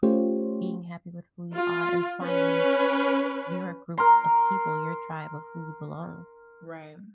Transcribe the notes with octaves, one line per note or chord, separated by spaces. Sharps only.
A3 C#4 F4 G4 C5 C#5
F4
C#4 B4
A#4 A#5 C6